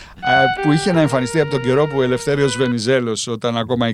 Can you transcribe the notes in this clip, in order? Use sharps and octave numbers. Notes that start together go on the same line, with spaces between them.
F#5
G4
A#4
B4